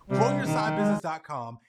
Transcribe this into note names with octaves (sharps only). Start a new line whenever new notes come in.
C3 G3
D#3
G#3